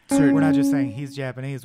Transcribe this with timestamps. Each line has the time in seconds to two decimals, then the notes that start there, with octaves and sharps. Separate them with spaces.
0.11 C#4